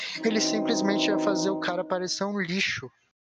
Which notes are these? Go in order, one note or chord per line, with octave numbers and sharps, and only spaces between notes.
F#2 E3 C4 D#4